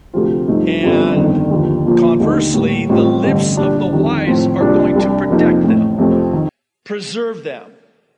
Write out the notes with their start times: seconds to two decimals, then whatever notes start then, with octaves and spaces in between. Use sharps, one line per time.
0.14 D2 C3 F3 C4 F4
0.48 G2 F3 A3 D#4
0.82 G1 G2 F3 C4 F4
1.16 G1 F2 D#3
1.51 D#2 D3 F3
1.85 A#2 F3 A#3 F4
2.20 D#2 D3 A3 D#4
2.54 A2 G3 A#3
2.89 A1 A2 G3 C4 F4
3.23 A1 G2 D3
3.57 A#2 G3 D4
3.92 F2 D#3 G3
4.26 A2 F3 C4 F4
4.61 C2 C3 F3 A#3 D4
4.95 C2 C3 G3 D4
5.30 F2 C3 F3 A#3 D#4
5.63 A1 A2 A3
5.98 F2 C3 F3 A3 C4
6.33 D#3